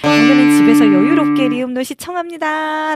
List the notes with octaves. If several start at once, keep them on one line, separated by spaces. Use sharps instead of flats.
D3 D4